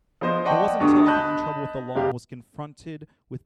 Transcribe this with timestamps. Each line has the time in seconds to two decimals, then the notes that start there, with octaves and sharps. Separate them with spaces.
0.21 F3 B3 C5 D#5
0.45 D5 D#5 F#5 G5 A5 C#6
0.80 D2 G2 B3 D4 C#6 D#6
1.06 D#5 A5 B5 D#6 F#6 G6
1.95 F#1 C3 G4 F5